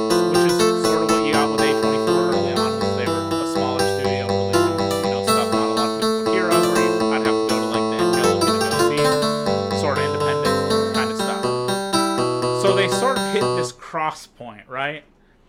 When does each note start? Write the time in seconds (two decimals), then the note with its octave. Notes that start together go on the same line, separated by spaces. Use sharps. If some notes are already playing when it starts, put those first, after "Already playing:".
Already playing: A2
0.10 F3 B4
0.34 F3 G4
0.49 B4
0.59 A3 A4
0.84 A2 B4
1.09 A2 A4
1.33 A2 G4
1.58 A2 G4
1.83 A2
2.07 F3
2.32 G2
2.56 A3
2.81 G2
3.07 E3
3.31 E3
3.56 G2
3.79 G2 G4
4.05 G2
4.29 G2
4.54 E3 F4
4.79 G2
4.91 D5
5.04 G2
5.27 A3 E5
5.53 A2
5.77 A3
6.02 A3
6.26 A2
6.51 F3 E5
6.63 D5
6.75 A2 C5
7.00 A2
7.25 A2
7.49 A2 B4
7.74 A2
7.99 F3
8.13 G4
8.24 G2 A4
8.41 E4
8.48 A3
8.61 G4
8.71 D3 G4
8.79 F4
8.98 D3 D4
9.05 C4
9.12 D4
9.22 A3
9.47 G2
9.71 G2
9.96 D3
10.21 D3
10.45 G2 C4
10.70 A3
10.95 A3
11.19 G3
11.43 B2
11.68 G3
11.93 G3 E4
12.18 B2
12.42 B2
12.67 B2
12.92 G3
13.16 G3
13.41 B2